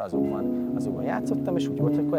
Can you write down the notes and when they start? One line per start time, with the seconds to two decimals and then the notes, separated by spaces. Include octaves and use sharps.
0.12 C#2
0.40 B3
0.68 C#3
0.95 B3
1.23 C#3
1.51 C#3
1.78 D3